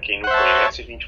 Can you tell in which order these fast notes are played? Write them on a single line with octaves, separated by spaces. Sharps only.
F#5 C5 E5 A5 C#5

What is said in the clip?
quem não conhece, a gente